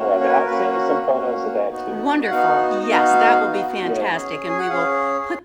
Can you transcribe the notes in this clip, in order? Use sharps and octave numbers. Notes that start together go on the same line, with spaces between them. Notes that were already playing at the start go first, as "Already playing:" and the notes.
Already playing: A#3 C#4 F#4
C#5
B4
A#4
A#3 C#4 F#4 B4
A#3 C#4 F#4
B3 D#4 F#4
F#5
B3 D#4 F#4 F5
D#5
B3 D#4 F#4 F5
B3 D#4 F#4
C#4 G#4
G#5
F#5
C#4 G#4 F5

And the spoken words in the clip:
to love it. I'll send you some photos of that too. Wonderful. Yes, that will be fantastic. And we will put